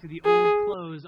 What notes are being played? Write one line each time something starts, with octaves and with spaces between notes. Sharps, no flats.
G#4